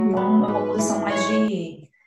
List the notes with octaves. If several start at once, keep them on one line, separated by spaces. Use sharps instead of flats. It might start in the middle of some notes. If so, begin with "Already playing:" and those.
Already playing: F#3
B3
G#2 B4
E3
G#3 C#5